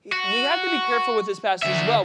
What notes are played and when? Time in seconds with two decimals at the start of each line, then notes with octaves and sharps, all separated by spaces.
0.12 F#4
1.62 D2 E5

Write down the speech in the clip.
we have to be careful with this passage as well.